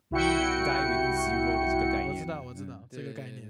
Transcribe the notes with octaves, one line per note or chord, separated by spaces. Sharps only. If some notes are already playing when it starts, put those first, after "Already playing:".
C2 E4 F#4 G5 C#7